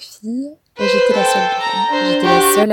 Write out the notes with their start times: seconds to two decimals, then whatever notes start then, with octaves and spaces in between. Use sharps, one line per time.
0.77 B4 C5
1.13 A4 G5
1.60 A#5
1.89 D4 C5
2.23 F#4 G4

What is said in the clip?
filles et j'étais la seule brune. J'étais la seule